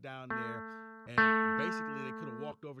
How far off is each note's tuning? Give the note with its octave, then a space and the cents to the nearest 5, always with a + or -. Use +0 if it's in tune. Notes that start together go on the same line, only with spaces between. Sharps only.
A3 +15
A3 +5